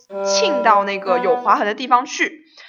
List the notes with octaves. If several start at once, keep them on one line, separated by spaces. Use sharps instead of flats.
G3
B3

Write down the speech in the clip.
沁到那个有划痕的地方去。